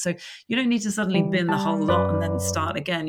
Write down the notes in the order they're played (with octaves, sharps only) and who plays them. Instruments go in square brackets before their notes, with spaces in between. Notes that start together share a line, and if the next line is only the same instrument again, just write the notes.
[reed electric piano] E3 G3
[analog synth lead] G3 [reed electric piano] A5
[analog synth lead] F#2 [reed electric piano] F#3 B4 D5
[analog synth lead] F#2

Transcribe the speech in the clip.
So you don't need to suddenly bin the whole lot and then start again.